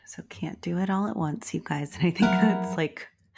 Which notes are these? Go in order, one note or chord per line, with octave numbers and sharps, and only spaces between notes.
F3 F#3 E4 A#4 F#5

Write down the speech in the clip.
So can't do it all at once, you guys. And I think that's like